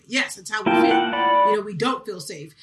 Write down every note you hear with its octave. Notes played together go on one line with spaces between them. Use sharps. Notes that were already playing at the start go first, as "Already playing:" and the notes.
A#3 E4 F4 G5 A5
F#5
D5 B5